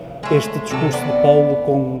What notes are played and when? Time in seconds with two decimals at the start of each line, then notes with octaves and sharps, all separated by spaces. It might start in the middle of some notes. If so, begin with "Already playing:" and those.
0.23 G#3 A3
0.71 C3 F#3 A4
0.93 B3 D5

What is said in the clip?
este discurso de Paulo com,